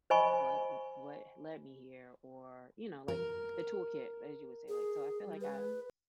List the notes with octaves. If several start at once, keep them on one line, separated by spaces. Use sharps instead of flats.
C5 D#5 G#5 B5 C#6
A#4
G#4
B4